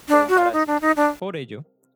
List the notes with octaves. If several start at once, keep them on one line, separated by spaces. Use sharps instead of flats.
D4
F#4
F4
D#4
D4
D#4
D4